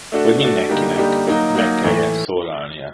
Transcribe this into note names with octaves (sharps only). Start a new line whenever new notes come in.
A3 D4 F#4 A4
A3 D4 F#4 A4
D3 G3 A#3 D#4 G4
D3 G3 A#3 D#4 G4
F#3 A#3 D#4 F#4
F#3 A#3 D#4 F#4
A2 E3 A3